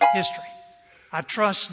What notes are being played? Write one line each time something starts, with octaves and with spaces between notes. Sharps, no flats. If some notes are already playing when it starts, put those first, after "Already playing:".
F5 G#5 B5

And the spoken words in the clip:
history. I trust